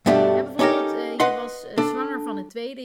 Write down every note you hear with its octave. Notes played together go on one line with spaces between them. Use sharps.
G2 B2 G3 A3 D4
C#4 D#4 G4 A4 A#4
B4 D#5 F#5 C6
D4 A4